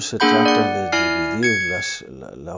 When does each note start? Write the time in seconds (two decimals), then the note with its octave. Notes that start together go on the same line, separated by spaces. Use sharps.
0.20 A#3 D4 G#4 F#5 B5 G6
0.46 D5 F#5
0.92 E4 D5 G#5 F6 C7
1.43 G#6 C#7